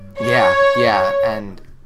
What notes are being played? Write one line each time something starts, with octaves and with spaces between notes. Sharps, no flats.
C#5